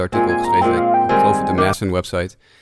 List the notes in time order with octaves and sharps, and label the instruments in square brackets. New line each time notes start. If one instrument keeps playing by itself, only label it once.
[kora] A#2 G#3 C4 [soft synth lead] G#5
[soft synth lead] G#5
A#5
[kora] A#2 G#3 C4 [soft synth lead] G5
[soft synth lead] F5
G5
[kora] G#2 D#3 G3 C4 [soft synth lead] G#5
[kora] D#3 [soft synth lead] D6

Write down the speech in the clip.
artikel geschreven op, geloof ik, de Masson website,